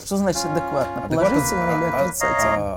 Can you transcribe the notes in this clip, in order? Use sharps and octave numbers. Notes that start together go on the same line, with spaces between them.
C#4 F4
A#3 B4
C#5 D#5 F5 A#5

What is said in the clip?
Что значит адекватно? Положительно или а, а, отрицательно?